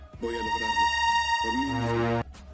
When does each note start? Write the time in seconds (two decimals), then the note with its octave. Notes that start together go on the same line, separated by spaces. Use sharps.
0.20 A#5
1.64 A#2